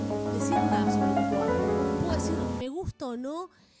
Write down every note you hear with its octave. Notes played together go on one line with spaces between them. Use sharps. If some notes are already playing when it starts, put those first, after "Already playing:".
Already playing: G#2 C#4
G#3
G#2
C#4
G#5
G#2 F#5
G#3 G#5
G#2 F#5
C#4 F#5
C#4 F5
D3 D5
A4
F2 B4
F#4
G#3
G#4
C#4
D3
F2
G#3
B2